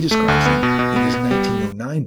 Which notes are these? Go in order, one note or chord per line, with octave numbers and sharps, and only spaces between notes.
A3
D2
B3
B2
B2
B3
B3
G3